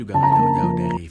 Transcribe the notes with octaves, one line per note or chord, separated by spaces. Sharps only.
C#3 A5
A#5
A5
A#3
F3